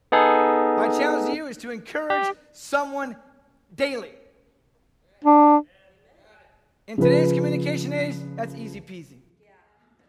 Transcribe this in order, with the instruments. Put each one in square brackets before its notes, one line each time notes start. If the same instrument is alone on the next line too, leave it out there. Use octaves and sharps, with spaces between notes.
[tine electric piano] B3 D#4 G#4 A4
G4
[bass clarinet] D4
[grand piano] C#3 F3 B4